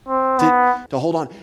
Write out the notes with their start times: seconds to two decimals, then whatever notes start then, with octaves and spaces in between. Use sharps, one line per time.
0.08 C4
0.39 B3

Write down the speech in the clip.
To, to hold on.